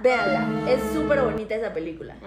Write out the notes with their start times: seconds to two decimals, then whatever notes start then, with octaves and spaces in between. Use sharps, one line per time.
0.10 C#2 D#3 A3 F5
0.47 A4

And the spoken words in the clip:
Véanla. Es súper bonita esa película.